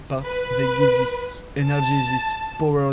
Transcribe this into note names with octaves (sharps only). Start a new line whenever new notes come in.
B4
A5